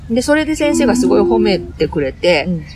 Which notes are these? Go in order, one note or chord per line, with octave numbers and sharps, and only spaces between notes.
E4
B3
B3
C4
F4